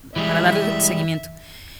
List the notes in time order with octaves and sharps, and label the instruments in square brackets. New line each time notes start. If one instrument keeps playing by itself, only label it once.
[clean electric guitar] E3 G3 G#3 [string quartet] E5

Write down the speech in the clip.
para darle seguimiento.